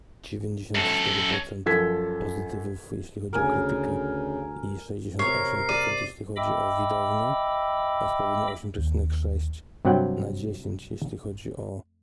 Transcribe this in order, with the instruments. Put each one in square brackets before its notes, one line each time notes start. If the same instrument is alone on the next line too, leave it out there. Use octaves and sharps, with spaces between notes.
[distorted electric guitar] F#2 A4
[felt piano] F#2 F3 A4 G#6 B6
[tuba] D2 [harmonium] C#3 [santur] A#4 G#5
[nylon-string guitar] C3 [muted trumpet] A#4 [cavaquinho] C#5 [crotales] C7
[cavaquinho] D5 [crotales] D#7
[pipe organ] D#5 E5 G5 B5 D6 E6
[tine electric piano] D#2
[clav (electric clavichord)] G2 C3 F#3 F#5 G5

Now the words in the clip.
94% pozytywów, jeśli chodzi o krytykę i 68% jeśli chodzi o widownię. Odpowiednio 8,6 na 10, jeśli chodzi o